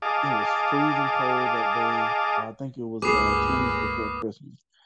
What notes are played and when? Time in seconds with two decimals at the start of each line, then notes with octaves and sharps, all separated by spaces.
0.02 G#4 D#5 F5 A5 D6
3.02 G1 C#2 A#3 G#4 B4 D6 D#6 C7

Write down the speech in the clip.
it was freezing cold that day. I think it was uh, two weeks before Christmas.